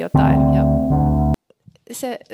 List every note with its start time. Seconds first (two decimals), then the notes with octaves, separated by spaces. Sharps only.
0.14 D2 D3 C4
0.90 D2 D3